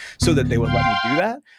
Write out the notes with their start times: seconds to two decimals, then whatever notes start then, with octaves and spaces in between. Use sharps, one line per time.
0.21 D1 B3
0.62 F5 G5 C6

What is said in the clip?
so that they would let me do that.